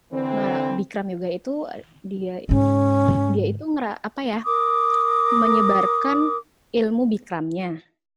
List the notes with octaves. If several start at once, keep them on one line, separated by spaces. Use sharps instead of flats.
D3 E3 C4
G#2 C#3 C#4
A#4 D6 D#6